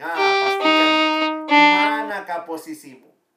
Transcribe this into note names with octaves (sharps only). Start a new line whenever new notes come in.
G4
D#4
D4